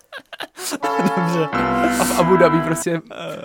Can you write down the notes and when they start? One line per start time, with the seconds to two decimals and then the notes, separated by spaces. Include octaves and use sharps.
0.83 C#4 A4 F5 B5
1.52 C2 B3 F4 E6
2.19 E4